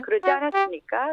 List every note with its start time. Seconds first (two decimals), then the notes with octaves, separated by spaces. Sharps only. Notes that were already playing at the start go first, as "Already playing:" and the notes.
0.24 F#4
0.54 G4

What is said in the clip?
그러지 않았습니까?